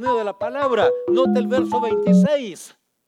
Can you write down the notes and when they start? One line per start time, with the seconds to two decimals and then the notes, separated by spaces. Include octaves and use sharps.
0.06 B5
0.41 D#5
0.62 C#6
0.82 B4
1.08 F4
1.25 G#3
1.57 E4
1.72 A5
1.90 G#4
2.07 F#3